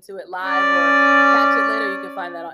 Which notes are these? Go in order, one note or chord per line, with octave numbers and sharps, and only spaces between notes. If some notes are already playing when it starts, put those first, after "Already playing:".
C#4 D5